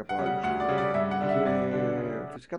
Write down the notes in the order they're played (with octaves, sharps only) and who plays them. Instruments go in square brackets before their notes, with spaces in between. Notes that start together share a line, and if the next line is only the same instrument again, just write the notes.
[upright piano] F#5
[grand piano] C#3 G3
[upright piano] F#5
[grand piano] D2 [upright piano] F#5
[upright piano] D5
[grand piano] C#3 G3
[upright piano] D5
[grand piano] G2 [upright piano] E5
[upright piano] F#5
[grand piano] D3 G3 D4
[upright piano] E5
[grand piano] G2 [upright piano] D5
[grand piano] D3 G3 D4
C#3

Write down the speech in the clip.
από άλλους. Και φυσικά